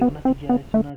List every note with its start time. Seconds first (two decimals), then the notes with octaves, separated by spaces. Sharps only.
0.01 B3
0.25 C4
0.49 B3
0.74 A3